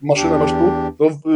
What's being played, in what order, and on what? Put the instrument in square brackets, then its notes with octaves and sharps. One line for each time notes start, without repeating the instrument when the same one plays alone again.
[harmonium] E2 D4 G4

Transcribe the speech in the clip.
maszynę masz tu, to